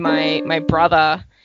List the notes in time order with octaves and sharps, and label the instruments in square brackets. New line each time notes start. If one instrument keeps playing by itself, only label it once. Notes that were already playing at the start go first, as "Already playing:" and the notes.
[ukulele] D4 C5 C#5